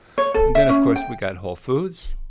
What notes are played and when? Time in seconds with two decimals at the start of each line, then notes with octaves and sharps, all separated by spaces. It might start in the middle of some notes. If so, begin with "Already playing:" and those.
0.18 C#5
0.34 A4
0.55 E5
0.69 C#4
0.96 G5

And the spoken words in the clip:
And then of course we got Whole Foods